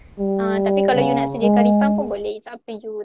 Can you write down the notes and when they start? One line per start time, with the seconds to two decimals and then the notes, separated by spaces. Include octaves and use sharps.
0.19 G3
0.94 C#3
1.42 G#3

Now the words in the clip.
Uh, tapi kalau you nak sediakan refund pun boleh, it's up to you.